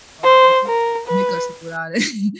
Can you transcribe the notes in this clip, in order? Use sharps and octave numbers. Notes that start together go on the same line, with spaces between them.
C5
A#4
B4